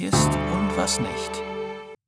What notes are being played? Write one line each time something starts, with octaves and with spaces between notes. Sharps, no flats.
D2 G3 A4